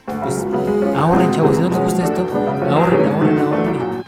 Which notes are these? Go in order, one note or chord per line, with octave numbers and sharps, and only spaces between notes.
D2
C#3
F#3
C#2
C#3 F#3 B3
G#3
C#4 F4 G#4
E2
B2 G#3 C4 F4
D2
C3 E3 G#3 C4
C#2
B2 G#3 C#4
F3
A3 D4 F#4 A4
E2
B2 G#3 B3 D4
C#3
F3 A3 C#4 F#4
E2
C3 E3 A3 C#4
G#2
D#3 F#3 A3
D3
F#3 A3 D4
C2
A#2 F#3